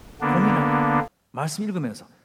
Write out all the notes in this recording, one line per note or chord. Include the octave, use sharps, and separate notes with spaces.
D3 A#3 B3 D4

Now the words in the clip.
고민하고 말씀 읽으면서